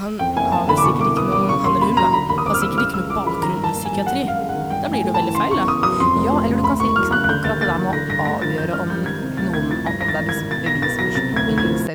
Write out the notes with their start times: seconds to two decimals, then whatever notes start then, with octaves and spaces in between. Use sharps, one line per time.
0.19 F2 G5
0.36 F#1 G#5
0.52 F#1 A5
0.68 D3 B5
0.78 D6
0.84 B2 C#6
1.00 C2 D6
1.16 B3 D#6
1.32 G3 D6
1.49 C#3 C#6
1.64 D#2 C6
1.81 A#3 B5
1.97 F#3 A#5
2.13 D3 B5
2.29 D#2 B5
2.38 D#6
2.45 C4 D6
2.54 F6
2.61 G3 E6
2.77 C#3 F6
2.94 C#2 E6
3.10 G#3 D6
3.25 F3 B5
3.42 D#3 A#5
3.58 G2
3.64 A5
3.75 A#3
3.85 G#5
3.91 G3
4.07 F#2 F#5
4.22 G#1
4.28 F5
4.39 G#3
4.49 F#5
4.55 D#3
4.70 G2 G5
4.87 A1
4.93 G#5
5.03 A3
5.14 A5
5.20 E3
5.35 C#3 C6
5.51 E2 C#6
5.67 E2 D#6
5.83 F#3 D#6
6.00 F2 C6
6.16 F1
6.32 F3
6.49 C#3
6.64 D2 B5
6.80 E1 C#6
6.96 F#3 F6
7.12 C#3 F#6
7.24 F#6
7.29 D3 G6
7.44 D#2 A6
7.61 A#3 A6
7.78 F#3
7.93 D3 A#6
8.09 G2 A#6
8.25 A3 A#6
8.42 F3 A6
8.58 F#2 G6
8.73 G#1 F6
8.90 G3 G6
9.06 D#3 G#6
9.22 C3
9.37 D2 A6
9.54 D2 G#6
9.71 F3 A6
9.86 G2 A#6
10.01 G#1 A#6
10.08 A6
10.19 G#1
10.29 G#6
10.35 D#3
10.51 B2 A6
10.66 B1 A#6
10.82 B3 A6
10.99 F#3 A#6
11.15 C3 A6
11.32 D2 G#6
11.47 A3
11.58 G#6
11.64 F3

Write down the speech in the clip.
han har vel sikkert ikke noe Han eller hun, da. Har sikkert ikke noe bakgrunn i psykiatri. Da blir det jo veldig feil, da. Ja, eller du kan si sant, akkurat det der med å avgjøre om, noen, om det er bevisforspillelse